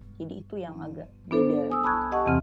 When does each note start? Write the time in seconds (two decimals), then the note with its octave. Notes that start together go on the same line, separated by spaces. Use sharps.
1.31 B3 D4 A4 C5
1.70 G#5 D#6 E6
1.84 A5 B5 C#6 F#6 G#6
2.11 G4 D#5 F#5 A5 C#6
2.25 E2 C3 E3 C4 F6